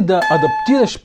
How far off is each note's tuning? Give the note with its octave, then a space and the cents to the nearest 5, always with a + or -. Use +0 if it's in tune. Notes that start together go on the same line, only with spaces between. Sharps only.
A5 -30